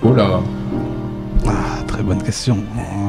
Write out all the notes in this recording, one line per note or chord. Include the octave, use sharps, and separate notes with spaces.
C2 A#2 G3 A#3 D#4
C2 A#2 G3 A#3 D#4
C2 A#2 G3 A#3 D#4
A#3 D#4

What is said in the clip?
Oh là. Ah, très bonne question.